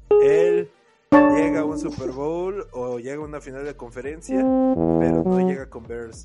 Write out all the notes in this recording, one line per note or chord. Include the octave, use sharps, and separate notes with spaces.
G#4
D4 C#5 A5
C4
E2
F#3